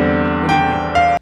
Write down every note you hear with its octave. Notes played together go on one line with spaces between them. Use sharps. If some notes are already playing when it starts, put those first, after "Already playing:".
Already playing: E2 D3 G3 C4
G5
F5